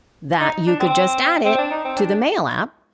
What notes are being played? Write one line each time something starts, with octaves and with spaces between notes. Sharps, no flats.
D#4
D4
C4
C4
D4
D#4
C4
D4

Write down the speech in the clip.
that you could just add it to the mail app